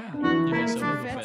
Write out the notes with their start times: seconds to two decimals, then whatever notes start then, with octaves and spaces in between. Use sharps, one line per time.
0.13 D4
0.23 E3 E4 F#4
0.52 A#3 E4 A#4
0.81 D4